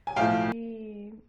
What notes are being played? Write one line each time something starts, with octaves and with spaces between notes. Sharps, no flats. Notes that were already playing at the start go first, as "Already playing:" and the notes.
G#5
B1 A2 F3 A3 F5 G5